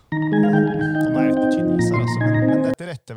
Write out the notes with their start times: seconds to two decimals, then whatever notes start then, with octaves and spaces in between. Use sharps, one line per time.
0.12 D#3 A#5
0.22 A#5
0.32 G#3 G#5
0.44 F5
0.53 D#3 G5
0.68 G#5
0.74 D#3
0.81 G5
0.95 D#4 G5
1.16 C4 G5
1.37 D#4 G5
1.58 F3
1.79 A#2 A#5
1.94 C6
2.00 A#2
2.08 A#5
2.20 D#4 G#5
2.34 A#5
2.42 C4
2.48 G#5